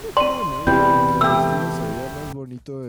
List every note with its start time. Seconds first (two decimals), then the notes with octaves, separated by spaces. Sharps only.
0.17 D5 C6 D#7
0.67 E2 C3 E3 G3 G6
1.21 A3 G4 E6